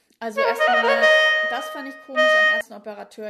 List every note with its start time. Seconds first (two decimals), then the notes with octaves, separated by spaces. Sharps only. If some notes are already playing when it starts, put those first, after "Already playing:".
0.37 C#5
0.45 A#4
0.60 D#5
0.67 F#5
0.74 D#5
0.83 A#4
0.88 C#5
1.02 D#5
2.17 D#5